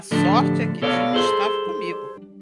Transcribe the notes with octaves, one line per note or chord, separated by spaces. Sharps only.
A2 D3 F3 A3 D4
B2 A4 C#5 D5 F5
G#4 A4 C5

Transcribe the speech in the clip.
sorte é que Jim estava comigo.